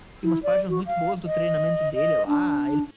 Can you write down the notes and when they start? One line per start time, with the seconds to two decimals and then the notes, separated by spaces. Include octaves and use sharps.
0.24 E4
0.43 D5
0.69 F#4
0.86 F5
1.26 D#5
1.94 D#5
2.28 D4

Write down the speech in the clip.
Tem umas páginas muito boas do treinamento dele lá, ele